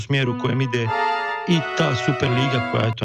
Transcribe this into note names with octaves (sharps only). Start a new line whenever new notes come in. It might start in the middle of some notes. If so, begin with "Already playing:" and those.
B3
G#4 A4 D5 F5 A5 A#5
F#4 D#5 E5 F#5
B3 E4 C#5 F5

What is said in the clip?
smjeru kojem ide i ta Superliga koja eto